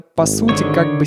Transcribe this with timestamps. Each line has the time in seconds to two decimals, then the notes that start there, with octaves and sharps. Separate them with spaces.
0.18 G#1
0.49 D3 D#3 C#5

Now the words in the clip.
по сути как бы